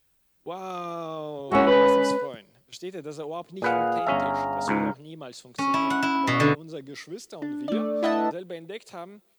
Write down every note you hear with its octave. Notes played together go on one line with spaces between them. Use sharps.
G#3 A#3 C#4 E4 F#4
B4
A#2 G#4 B4 F5 F#5
G1 C#4 E5 A#5
C#2 G#2
C#4
E4
F#5
E4
B2
D3
D4
A3 D5
E4 B4 D#5 E5 F#5 A5